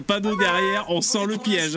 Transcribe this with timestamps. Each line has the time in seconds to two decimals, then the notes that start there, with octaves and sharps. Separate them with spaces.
0.24 A4
0.31 C#6
0.39 B4
0.46 C5